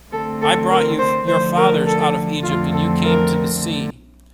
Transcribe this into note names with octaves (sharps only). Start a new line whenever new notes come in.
D3 A3 C4 A4
A4
A#4
C5
D3 F3 A3 C5
A#4
A4
F2 D3 F3 A3 C4 F4
A4
A#4
D3 A3